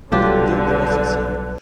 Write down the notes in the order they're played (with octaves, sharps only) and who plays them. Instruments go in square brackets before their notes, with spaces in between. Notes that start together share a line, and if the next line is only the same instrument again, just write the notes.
[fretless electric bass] B1 F#3 G3 [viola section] D3 [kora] D4 F4 G4 [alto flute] B4